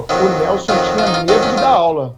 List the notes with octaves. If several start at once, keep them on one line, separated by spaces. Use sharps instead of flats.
F2 D#3 F#3
F2 D#3 F#3 F4
F4
D#4
F4
F2 D#3 F#3 D#4
C#4
F4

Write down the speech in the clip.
o Nelson tinha medo de dar aula.